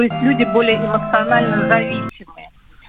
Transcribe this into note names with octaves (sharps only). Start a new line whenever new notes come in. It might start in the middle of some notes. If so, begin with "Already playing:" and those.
D#3 G3 A#3 F5
E5
E5
D#3 G#3 B3
E5
D5
C#3 E3 A3 C4 D#5
C#5
C5
A2 F#3 A3 C4